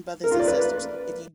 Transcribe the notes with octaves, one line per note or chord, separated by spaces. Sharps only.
A#4
F4
D5
B4